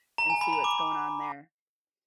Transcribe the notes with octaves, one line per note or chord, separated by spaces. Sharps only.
A#5
G#5
B5
B5
D6